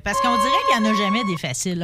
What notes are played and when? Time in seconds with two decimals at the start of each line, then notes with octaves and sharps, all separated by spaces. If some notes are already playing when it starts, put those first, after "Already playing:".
0.12 C#5 C6
0.87 C#6